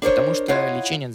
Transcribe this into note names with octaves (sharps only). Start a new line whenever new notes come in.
D4 A#4 C5 C#5
E4 F4 C#5 D#5 F5 F#5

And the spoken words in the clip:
потому что лечение от